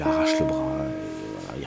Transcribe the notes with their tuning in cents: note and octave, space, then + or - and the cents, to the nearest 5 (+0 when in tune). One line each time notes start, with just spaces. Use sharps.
D#4 +25